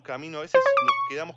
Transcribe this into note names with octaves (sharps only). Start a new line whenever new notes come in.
C5
C#5
D6
C#6